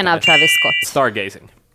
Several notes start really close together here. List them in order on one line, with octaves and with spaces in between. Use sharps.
F7 D7 F#7 B6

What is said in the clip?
internet. Travis Scott? Stargazing.